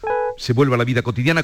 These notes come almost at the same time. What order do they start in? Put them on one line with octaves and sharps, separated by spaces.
A4 G#5 B4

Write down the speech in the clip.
se vuelve a la vida cotidiana.